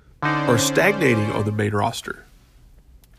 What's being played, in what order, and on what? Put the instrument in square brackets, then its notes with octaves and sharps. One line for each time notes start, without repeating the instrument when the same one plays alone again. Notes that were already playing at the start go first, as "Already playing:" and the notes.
[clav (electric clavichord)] D3 D#4 [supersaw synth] C#4 C5 D5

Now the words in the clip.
are stagnating on the main roster.